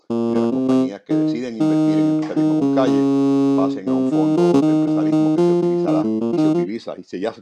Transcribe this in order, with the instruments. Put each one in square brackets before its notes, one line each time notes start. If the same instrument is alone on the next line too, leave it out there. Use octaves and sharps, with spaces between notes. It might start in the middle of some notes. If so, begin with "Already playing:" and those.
[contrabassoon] A#2
A#2
C3
C3
D#3
D#3
D#3
C#3
C#3
C3
D#3
F3
C#3
D#3
D#3
D#3
F3
F3
D#3
A2
A#2
F3
D#3
F3